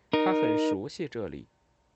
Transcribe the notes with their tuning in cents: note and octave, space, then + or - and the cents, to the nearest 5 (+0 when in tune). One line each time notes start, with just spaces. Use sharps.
D#4 -15 A#4 +10